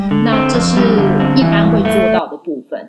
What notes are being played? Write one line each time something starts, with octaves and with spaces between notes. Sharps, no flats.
D3
C4
F2
G3
D3
C4
E3
G2
A3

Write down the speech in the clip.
那这是一般会做到的部分。